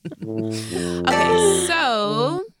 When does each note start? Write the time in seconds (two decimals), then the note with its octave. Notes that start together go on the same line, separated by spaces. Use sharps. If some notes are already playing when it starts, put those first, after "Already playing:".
0.24 A2
0.70 F2
1.10 G4 A4 D5
2.05 D3